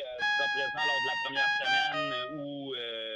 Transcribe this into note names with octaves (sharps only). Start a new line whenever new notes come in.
G#5
A#5
G#5
G5
D#5